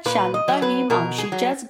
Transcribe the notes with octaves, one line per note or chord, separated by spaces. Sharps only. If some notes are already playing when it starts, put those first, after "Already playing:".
A#2 B4
D#5
F#3
B4
B2 A#4
G#4
F#3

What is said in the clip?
शांता ही मावशीच्याच